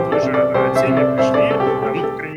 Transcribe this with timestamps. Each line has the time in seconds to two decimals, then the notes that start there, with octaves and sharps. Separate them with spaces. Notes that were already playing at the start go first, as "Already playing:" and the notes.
Already playing: C2 E3 G4 C5
0.12 A4 D5
0.22 C3
0.33 A4 D5
0.54 C2 G4 C5
0.75 C5 E5
0.87 C3
0.97 A4 D5
1.18 C2 C5 E5
1.34 A4 D5
1.50 C2 A4
1.60 G4
1.67 A4
1.82 A3 G4
1.97 G4
2.03 A4